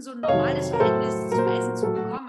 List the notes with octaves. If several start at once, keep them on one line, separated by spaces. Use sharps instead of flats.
D#5
F2 C3 D#3 F#3 C#5 F5
A#4
A2 F#3 A4 C5
A#2 F#3 A#4 C5
F#4 A#4
A2 F#3 A4
F#4